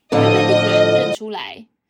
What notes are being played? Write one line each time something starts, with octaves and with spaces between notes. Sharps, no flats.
A2 D3 F3 D#5